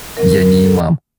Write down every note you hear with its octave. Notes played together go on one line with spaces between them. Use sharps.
D#2 D3 F#3 C4 A#4
A#4
A2 F#3 A4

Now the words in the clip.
Я не имам.